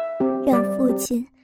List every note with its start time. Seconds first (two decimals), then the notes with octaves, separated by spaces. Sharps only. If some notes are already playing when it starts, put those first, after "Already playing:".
Already playing: E5
0.20 C4 G4
0.52 G3 D5
0.84 C4
0.89 G4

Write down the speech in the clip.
让父亲